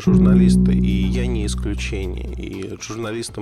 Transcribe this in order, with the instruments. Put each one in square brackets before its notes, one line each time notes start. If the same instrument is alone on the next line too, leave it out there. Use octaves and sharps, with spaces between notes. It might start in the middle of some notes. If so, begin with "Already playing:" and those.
[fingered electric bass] B1 F#3